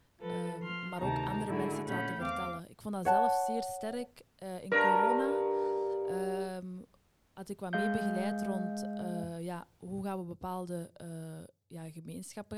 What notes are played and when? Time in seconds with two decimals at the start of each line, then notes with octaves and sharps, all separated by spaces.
0.19 F3 A4 B4
0.59 F3 C6 F6
0.98 D2 C3 D#3 G4 A5 A#5
1.46 G#2 D3 E4 F#4 G#4
1.85 A#2 A3 C#4 F#5 B5 G6
2.19 E2 C4 F5 D6
3.05 C#5 F#5 A5
4.72 G2 A#4
7.73 G#3 D#5 F5 G6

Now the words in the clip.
uh, maar ook andere mensen het laten vertellen. Ik vond dat zelf zeer sterk uh, in corona. Um, had ik wat mee begeleid rond uh, ja, hoe gaan we bepaalde uh, ja, gemeenschappen